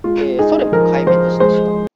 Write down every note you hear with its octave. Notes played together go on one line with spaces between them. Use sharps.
G#3 F4
D#4 G#4
F3 A#4
F3 C5
G#3 C5